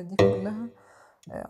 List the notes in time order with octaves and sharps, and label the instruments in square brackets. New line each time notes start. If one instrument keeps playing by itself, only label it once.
[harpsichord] G2